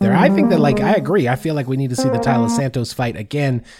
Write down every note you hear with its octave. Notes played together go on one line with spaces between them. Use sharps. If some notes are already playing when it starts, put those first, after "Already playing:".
G3
F3
G3
A#3
G#3
G#3
C4
A#3
A#3